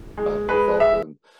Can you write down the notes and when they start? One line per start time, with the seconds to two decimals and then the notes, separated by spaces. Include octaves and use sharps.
0.17 G#3
0.49 G#3 B4
0.80 G#3 E5